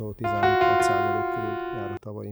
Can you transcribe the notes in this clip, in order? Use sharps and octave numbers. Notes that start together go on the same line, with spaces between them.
F4
F#4
F4
F4